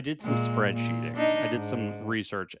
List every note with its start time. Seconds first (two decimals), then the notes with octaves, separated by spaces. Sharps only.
0.21 A#2 G#3
0.73 A#2
1.16 D4 D#4 D#5
1.53 G#2